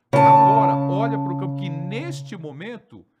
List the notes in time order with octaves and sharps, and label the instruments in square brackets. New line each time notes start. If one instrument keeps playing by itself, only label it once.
[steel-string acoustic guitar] C#3 A5